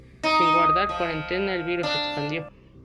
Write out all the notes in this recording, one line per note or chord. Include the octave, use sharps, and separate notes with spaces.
D#4
F3
D4